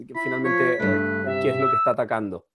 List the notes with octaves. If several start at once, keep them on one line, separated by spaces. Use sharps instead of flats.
E4 B5
F3 C#5 B6
G2 C#3 A3 B4
C3 E5
E6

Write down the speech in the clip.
finalmente eh, qué es lo que está atacando